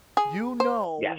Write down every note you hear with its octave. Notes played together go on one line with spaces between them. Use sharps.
G#4
C5